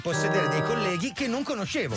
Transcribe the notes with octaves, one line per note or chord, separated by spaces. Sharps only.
D#3 F#3 G3 G4 G#6
D#6